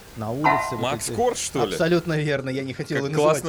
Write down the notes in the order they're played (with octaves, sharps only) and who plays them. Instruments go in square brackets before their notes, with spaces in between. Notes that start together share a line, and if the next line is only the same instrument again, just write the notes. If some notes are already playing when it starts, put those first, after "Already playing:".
[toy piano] D#5 E5 F#5 A5 B5 C6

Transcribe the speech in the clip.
на улице. Вот Макс эти- Корж, что ли? Абсолютно верно, я не хотел Как называть классно.